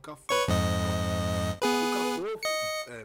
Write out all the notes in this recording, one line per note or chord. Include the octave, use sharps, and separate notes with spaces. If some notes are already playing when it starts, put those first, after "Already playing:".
B4 C#5 C#6
F2 G#2 D#5
B3 G#4 B4
D#5 C#7